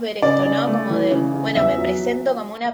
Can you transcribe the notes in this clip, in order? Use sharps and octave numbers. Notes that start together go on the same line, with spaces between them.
C#3 D5
C#3
A3
E3
C#3
C#3
E2 E5
F#3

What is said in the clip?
ver esto, ¿no? Como del, bueno, me presento como una